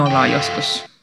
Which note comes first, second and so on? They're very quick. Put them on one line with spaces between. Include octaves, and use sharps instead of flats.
G5 A4 F5 E5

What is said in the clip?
ollaan joskus